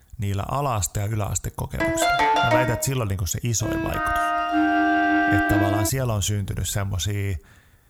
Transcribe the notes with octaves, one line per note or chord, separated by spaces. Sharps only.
E4
F5
D3
F5
D#4
E4
D#4 F5
D#4 G4
E4